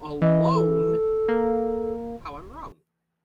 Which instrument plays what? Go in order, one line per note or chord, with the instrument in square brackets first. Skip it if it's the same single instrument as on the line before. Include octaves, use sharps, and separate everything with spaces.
[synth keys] E3 [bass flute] D#5
[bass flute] A4
[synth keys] A#3